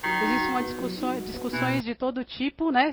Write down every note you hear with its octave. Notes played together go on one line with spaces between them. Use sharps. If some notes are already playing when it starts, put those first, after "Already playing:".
D#3 F#3
D#4
F#4
B3
F#3
D#4
F#4
B3
B2 E3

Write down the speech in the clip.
existem discussão, discussões de todo tipo, né?